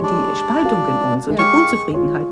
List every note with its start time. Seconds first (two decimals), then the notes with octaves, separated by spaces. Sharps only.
0.03 D4 D5
1.39 G4 F5 C#6